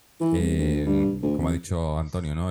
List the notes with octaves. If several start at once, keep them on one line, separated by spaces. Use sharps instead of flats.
E3
C2
D2
G2
D2
F2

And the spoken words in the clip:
eh, como ha dicho Antonio, ¿no?